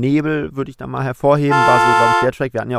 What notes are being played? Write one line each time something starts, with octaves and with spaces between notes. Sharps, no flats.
F4 A4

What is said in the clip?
Nebel würde ich da mal hervorheben, war so, glaube ich, der Track, wir hatten ja